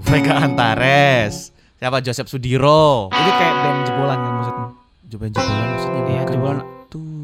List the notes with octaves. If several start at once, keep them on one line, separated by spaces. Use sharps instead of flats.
C#3 F3 F#5
B3 C#4 F#4
C3 F3 C4 B4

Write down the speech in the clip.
Vega Antares. Siapa Joseph Sudiro? Itu kayak band jebolan kan maksudmu? Jebolan jebolan maksudnya bukan Iya, jebolan. gitu.